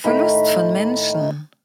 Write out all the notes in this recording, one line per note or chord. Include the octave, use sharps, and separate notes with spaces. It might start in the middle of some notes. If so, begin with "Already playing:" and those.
A2 D#3 B5